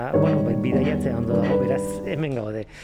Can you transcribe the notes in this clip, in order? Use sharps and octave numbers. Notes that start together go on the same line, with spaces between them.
G#2 D#3 G3 C#5
E2 D#3 G3
G2 D#3 G3 B4
B4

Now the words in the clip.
bueno, bai, bidaiatzea ondo dago, beraz, hemen gaude.